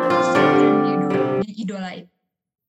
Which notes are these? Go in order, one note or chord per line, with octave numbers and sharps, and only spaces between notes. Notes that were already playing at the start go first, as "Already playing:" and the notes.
Already playing: F3 A#3 C4 D4
F4
G2 D3 G3 D4
C3 G3